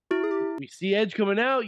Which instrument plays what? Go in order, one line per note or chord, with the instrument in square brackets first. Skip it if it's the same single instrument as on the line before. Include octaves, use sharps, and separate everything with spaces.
[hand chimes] E4 [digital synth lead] F#4
[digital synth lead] G#4
G4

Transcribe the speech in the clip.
We see Edge coming out.